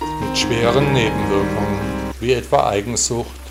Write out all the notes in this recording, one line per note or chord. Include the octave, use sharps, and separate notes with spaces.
D#3 A#5
C4
G#2
G3
D#3 G#5
A#5
C4
G#5
G#2
G3
D#3
C4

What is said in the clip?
mit schweren Nebenwirkungen wie etwa Eigensucht,